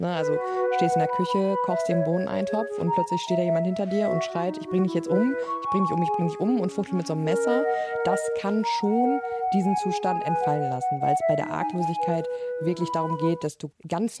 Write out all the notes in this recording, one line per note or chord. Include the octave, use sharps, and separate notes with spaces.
B4
F#4
B4
F#5
B4
B5
B5
B4
E5
C#5
C#5
C#5
G#4
G#4
A#5
A#5
E5
E5
E5
E5
F#4
F#4
D#4
F#4
E4
B4
E4
C#6
G#5
G#5
G#4
G#4
C#4
C#4
C#4
C#4
A#4
D#5
F#5
A#4
D#5
A#4
A#4
A#5
F#5
A#4
F#5
F#5
G#5
G#4
G#5
B4
F#5
F#5
F#5
F#5
E5
D#4
G#5
G#5
B4
B4
B4
E4
B5
B4
B4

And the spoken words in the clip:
Ne? Also stehst in der Küche, kochst dir einen Bohneneintopf und plötzlich steht da jemand hinter dir und schreit, ich bringe dich jetzt um, ich bringe dich um, ich bringe dich um und fuchtelt mit so einem Messer. Das kann schon diesen Zustand entfallen lassen, weil es bei der Arglosigkeit wirklich darum geht, dass du ganz